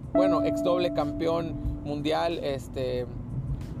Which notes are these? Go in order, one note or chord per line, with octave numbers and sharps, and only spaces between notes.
D4 E5